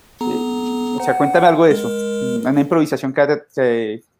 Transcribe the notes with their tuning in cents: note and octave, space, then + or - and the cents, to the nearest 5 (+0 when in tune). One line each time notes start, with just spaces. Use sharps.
B3 +0 A4 -40 A#5 +0
C5 -30 F#5 +10
G#3 +0 A#4 +15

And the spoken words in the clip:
eh, o sea, cuéntame algo de eso. Una improvisación que,